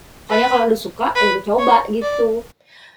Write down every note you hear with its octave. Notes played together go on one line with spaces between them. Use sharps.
B4
B4
C#5
D5